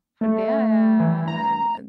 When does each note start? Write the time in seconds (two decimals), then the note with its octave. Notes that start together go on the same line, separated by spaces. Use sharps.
0.21 A3
1.00 E3
1.28 A#5